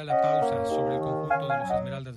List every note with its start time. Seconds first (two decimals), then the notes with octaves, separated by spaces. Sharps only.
0.10 C#4 D#5 F#5
0.41 A#3
0.70 D#2
1.00 D#3
1.30 C#4 F5 G#5
1.50 F5 G#5
1.60 F#3 G#5
1.70 D#5 F#5